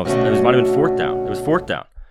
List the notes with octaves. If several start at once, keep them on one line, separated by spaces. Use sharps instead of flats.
B2 D3 A3 C#4 F#4